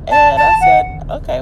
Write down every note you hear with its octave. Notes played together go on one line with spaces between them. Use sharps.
A5
A5
F#5